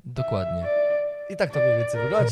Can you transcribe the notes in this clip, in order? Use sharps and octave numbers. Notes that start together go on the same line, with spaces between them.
E5
D5
D5
A#4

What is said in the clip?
Dokładnie. I tak to mniej więcej wygląda.